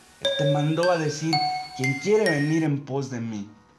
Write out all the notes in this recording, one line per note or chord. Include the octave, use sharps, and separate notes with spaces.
C#5
G6
F#5
C7
A#6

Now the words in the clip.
Él te mandó a decir, quien quiere venir en pos de mí,